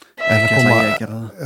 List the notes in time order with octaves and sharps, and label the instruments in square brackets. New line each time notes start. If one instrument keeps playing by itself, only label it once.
[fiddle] E5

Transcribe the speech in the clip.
Ekki koma- ég að gera það.